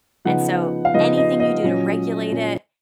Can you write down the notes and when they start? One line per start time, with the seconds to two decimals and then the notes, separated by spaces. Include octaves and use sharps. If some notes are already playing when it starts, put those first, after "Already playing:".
0.25 C#3 F3 B3 D#4 F#5
0.85 F5
0.94 C#3 F3 B3 D#4 D#5
1.17 D#5
1.40 D#5
1.63 A#2 F#3 C#4
2.32 A#2 F#3 C#4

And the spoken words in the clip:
and so anything you do to regulate it,